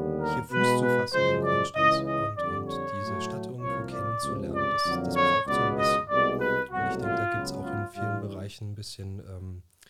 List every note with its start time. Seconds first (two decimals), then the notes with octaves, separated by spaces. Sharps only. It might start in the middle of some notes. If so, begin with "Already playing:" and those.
Already playing: D#2 D3 G3 B3
0.21 A#4
0.52 B2 G#3 B3 B4
0.82 B4
1.13 F#2 C#3 F3 G#3 C5
1.45 D5
1.75 C#2 C#3 E3 D#5
2.06 D#5
2.37 F2 D3 G3 D5
2.68 C#5
3.00 A2 F#3 A3
3.61 C2 C3 F3 A#3 C#5
3.93 D5
4.23 C#2 C3 F3
4.55 D5
4.85 F2 D3 F#3 A#3
5.16 C#5
5.47 C#2 B2 G#3 B3 D5
5.78 D#5
6.09 C2 B2 G#3 B3 D5
6.41 B4
6.71 C2 B2 F#3 A3 F#4
7.02 F4
7.33 C#2 C#3 F#3 B3
7.64 F4
7.95 G2 E3 G3 F4